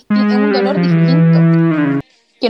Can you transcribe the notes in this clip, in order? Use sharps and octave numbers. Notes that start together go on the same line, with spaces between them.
G#3
G3
F3
E3
D#3
D3
C#3